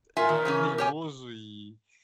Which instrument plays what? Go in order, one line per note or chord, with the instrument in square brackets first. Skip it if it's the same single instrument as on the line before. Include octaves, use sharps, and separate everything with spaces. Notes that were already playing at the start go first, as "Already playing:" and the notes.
[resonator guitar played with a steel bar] F4 E5 G#5 [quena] A#4
[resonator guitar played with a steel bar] D#3
C#3 E3 C#4
G4 C#5 G#5